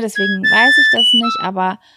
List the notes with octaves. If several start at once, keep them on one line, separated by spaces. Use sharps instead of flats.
G#6
A6
F#7
E6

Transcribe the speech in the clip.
deswegen weiß ich das nicht, aber